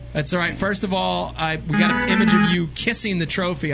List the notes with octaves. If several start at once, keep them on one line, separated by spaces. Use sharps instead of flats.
G#3
B3
A3
G#3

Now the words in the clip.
That's all right. First of all, I, we got an image of you kissing the trophy.